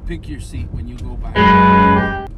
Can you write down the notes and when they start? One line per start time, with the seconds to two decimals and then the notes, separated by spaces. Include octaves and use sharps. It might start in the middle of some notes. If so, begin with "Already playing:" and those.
1.36 F#2 G#3 B4
1.95 G4